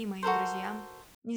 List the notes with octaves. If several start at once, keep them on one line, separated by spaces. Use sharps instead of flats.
F#4 A4 A#4 C5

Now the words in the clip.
и моим друзьям не